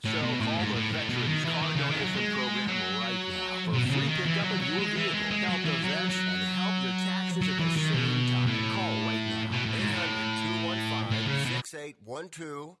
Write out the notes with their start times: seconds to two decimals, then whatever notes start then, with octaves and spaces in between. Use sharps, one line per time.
0.05 A2
0.22 B2
0.40 A2
0.57 G#2
0.75 A2
0.92 A2
1.09 B2
1.27 D#3
1.45 E3
1.62 D#3
1.76 C#3
1.89 D#3
1.96 G#3
2.02 F#3
2.15 G#3
2.68 F#3
3.73 B2
3.85 B2
3.91 C#3
4.07 D#3
4.25 E3
4.43 F#3
4.61 F#3
4.79 G#3
4.96 E3
5.13 G#3
5.31 G#3
5.49 F#3
5.65 E3
5.84 F#3
6.10 F#3
7.41 F#3
7.59 E3
7.76 D#3
7.94 B2
8.47 A2
9.52 B2
9.66 A2
9.79 G#2
9.91 A2
11.10 A2
11.27 C#3
11.45 B2